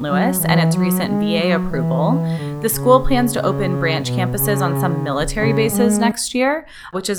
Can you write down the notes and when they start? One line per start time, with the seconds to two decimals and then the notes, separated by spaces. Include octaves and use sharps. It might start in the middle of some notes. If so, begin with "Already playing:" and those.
0.09 F#3
0.42 E3
0.76 F#3
1.09 G#3
1.42 F#3
1.74 E3
2.41 D3
2.73 C#3
3.07 C#3
3.40 C#3
4.05 B2
4.39 C#3
5.38 C#3
5.72 G#3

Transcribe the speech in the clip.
Louis and its recent VA approval. The school plans to open branch campuses on some military bases next year, which is